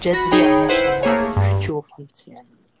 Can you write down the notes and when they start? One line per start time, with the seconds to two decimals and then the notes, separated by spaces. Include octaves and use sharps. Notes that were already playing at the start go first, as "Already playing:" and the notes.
0.13 F#4 B5 A#6
0.31 D#4 G#4 C#5 G5 B5
0.69 E4 B4 C5 F#5
1.03 A3 A#3 G#4 C#5
1.37 G2